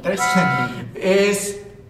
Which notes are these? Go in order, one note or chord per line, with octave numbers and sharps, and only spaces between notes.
F#5 B5 E6 F6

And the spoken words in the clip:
3, es